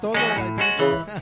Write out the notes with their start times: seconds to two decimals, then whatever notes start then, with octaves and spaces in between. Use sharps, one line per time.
0.14 G#3 C#4 F#4
0.36 A2
0.58 G#3 C#4 F#4
0.79 C#3 E3